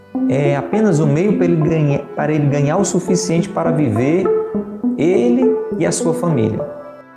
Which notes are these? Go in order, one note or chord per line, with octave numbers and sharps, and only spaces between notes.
C4
F4
G#4
A3
C4
F4
G#4
A3
C4
F4
A4
G#3
B3
F4
A4
G#3
B3
F4
A4
G#3
B3
A4
D5